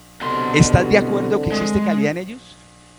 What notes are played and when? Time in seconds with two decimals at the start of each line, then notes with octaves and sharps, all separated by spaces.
0.21 C2 B2 D3 C6
1.52 G#3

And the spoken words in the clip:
¿Estás de acuerdo que existe calidad en ellos?